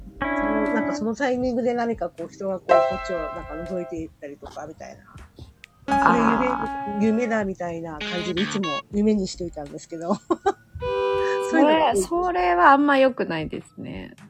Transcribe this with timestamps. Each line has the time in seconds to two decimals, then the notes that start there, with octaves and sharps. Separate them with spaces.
0.22 C#4 D4 E4
2.69 C5 E5 G5
5.88 C#4 G#5
8.01 G#3
8.37 D2
8.64 C#5
10.81 G4 B4